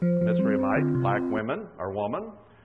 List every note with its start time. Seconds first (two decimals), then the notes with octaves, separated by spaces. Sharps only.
0.02 F3 C5
0.21 F3
0.39 G3 C4
0.76 D3 F4
0.95 C3
1.14 C4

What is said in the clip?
a Mitzrayimite, black women or woman.